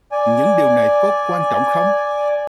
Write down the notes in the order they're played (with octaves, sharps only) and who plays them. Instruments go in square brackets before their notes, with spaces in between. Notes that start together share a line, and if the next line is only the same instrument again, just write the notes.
[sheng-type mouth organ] D5 G#5